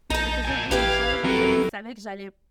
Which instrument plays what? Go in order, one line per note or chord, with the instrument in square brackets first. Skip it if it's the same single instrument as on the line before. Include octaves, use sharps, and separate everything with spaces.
[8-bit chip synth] A#1 G6 [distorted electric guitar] D#4 [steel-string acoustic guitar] A5 A#5
[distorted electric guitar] A#2 G#5
[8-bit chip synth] A1 G#6 [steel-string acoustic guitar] E4 G4 B4 [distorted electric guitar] F5
[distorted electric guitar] F#3 A#4 [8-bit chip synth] C4 A4